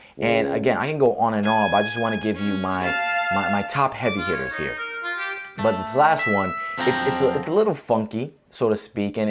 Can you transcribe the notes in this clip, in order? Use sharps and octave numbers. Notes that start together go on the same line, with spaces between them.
C#2
G#5
C#4
F5 A5
D6
F4
C#5
D#4
A#4
F4
G4
A3
E5
F2 F3 F#3 C4 G5 A#5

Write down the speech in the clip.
And again, I can go on and on, but I just want to give you my, my, my top heavy hitters here. But this last one, it's it's a, it's a little funky, so to speak, and